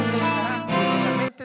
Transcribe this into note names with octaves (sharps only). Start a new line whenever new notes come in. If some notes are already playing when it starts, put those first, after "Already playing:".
Already playing: A2 E3 A#3 D4
E4
C3 E3 G3 C4 F4